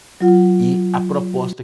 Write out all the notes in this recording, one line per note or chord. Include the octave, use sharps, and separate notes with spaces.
F#3 F4 F#5